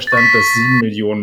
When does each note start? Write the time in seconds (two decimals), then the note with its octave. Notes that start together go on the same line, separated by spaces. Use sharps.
0.07 A6
0.12 C#6
0.17 B6